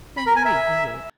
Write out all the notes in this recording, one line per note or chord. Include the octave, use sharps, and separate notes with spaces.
B5
A#4
G#5
E5